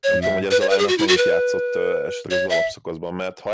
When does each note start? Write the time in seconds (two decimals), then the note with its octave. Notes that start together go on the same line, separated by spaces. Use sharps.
0.04 C#5
0.22 E5
0.51 B4
0.61 C#5
0.69 B4
0.79 G#4
0.88 F#4
0.98 E4
1.08 F#4
1.17 B4
2.30 C#5
2.49 E5